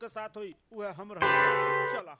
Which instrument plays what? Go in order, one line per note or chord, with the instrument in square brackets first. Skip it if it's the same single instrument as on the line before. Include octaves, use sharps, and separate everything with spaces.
[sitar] C#3 A3 G4 [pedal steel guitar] B4 C5